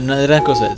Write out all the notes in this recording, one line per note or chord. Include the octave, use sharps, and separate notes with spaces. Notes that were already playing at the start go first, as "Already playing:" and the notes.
Already playing: F4 C5
D#4 F#4 A#4 G#5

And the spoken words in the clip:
no es gran cosa. O